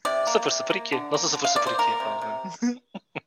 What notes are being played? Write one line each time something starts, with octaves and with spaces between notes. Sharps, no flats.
C3 D5
A#3
C3
A#3
D3
A#3
D3
F5
A#3 D5
C5
A#3 A#4
C3
C3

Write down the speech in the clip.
0 0 2. Nasıl 0 0 2 falan.